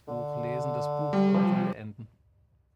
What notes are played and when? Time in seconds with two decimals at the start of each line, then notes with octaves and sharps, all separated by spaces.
0.08 D3
1.13 G3
1.34 F3